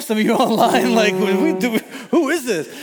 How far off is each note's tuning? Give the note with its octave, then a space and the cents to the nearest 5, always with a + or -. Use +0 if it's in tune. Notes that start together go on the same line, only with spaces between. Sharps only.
F#3 +20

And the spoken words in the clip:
Some of you online, like, we who is this?